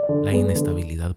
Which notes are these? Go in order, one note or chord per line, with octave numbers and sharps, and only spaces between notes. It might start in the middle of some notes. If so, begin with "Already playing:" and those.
Already playing: D5
D3
G#3 B3
D3